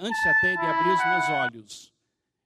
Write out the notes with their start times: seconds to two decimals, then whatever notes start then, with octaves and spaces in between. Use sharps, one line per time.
0.11 A5
0.58 E4
0.99 F#5